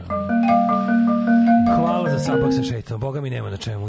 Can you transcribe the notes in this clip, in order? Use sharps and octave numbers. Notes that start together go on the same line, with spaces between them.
G3
A#3
G5
G3 F5
G3
A#3
G3
A#3
A#3 F5
G3 F5
G3 D5
D3 C5
C4
A#4
C4